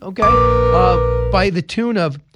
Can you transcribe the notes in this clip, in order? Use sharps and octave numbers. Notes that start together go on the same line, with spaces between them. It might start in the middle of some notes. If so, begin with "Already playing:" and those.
A#1 A#4 B4 D6